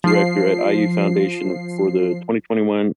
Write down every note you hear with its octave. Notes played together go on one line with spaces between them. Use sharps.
F3 C7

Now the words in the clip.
director at IU Foundation for the 2021